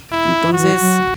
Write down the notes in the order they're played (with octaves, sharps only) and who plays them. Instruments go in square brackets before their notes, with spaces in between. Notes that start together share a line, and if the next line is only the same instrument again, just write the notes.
[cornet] E4
[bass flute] E3 [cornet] F#4
[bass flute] F#3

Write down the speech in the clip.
Entonces,